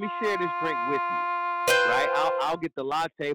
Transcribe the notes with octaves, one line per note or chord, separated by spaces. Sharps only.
F4
B4 C5 G5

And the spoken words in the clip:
me share this drink with you, right? I'll I'll get the latte,